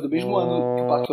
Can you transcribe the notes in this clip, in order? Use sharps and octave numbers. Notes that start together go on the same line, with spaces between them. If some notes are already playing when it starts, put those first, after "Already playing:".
B2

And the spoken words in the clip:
do mesmo ano que o Parque